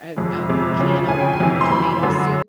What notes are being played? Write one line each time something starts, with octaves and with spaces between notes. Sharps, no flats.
F2 C3 F3 G#3
F2 C3 F3 G#3
D2 C#3 F3
D2 C#3 F3 G#5
G5
G#5
F2 C3 E3
C6
F2 C3 E3 B5
F#2 D3 F#3